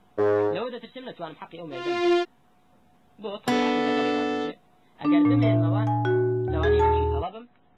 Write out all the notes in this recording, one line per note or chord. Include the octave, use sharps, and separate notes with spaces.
G#2
F4
B3 D4 A4
D4
A#2
E5
G#5
F#4
D#2
G#4
A5